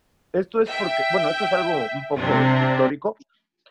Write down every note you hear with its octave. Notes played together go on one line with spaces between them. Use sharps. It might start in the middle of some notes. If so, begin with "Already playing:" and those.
E5 G5
C3 C4 D4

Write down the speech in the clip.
Esto es porque, bueno, esto es algo un poco histórico